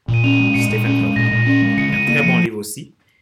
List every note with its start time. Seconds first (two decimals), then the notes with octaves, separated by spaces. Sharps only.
0.08 A#2
0.14 D#7
0.24 C#4 F7
0.34 D#7
0.40 G#3
0.54 A#2 C#7
0.70 A#2
0.85 C#4
1.00 G#3
1.16 A#2 A#6
1.31 A#2
1.46 C#4
1.62 G#3
1.77 C#3 C#7
1.92 C#3 D#7
2.08 A#3 D#7
2.23 F3 C#7